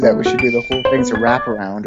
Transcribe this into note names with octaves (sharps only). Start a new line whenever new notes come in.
A3
F#4
D7
F#7
C5
B3
G#6
D5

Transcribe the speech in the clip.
that, we should do the whole thing as a wraparound,